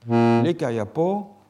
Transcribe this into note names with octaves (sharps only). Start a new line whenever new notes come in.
A#2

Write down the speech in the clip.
les Kayapos